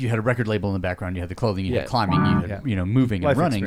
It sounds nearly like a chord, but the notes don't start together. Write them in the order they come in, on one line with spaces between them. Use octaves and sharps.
E2 D3 F#3 G#2